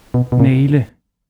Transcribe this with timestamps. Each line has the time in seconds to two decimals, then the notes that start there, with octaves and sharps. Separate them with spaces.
0.14 B2
0.32 B2
0.40 A#2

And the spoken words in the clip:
næle